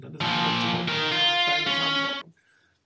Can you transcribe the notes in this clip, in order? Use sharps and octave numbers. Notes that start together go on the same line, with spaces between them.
A#2 F3
D#3 A#4
F4
C#4